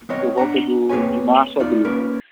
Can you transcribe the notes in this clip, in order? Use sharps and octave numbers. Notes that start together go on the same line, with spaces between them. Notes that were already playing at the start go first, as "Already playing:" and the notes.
B3 C4 C#5 D#5
D4 F#5 A#5
A#3 C4 G#4 B4 C#5 G#5
D#4 F4 D5
A#3 C#4 A#4 B4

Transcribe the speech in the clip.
por volta do, de março, abril.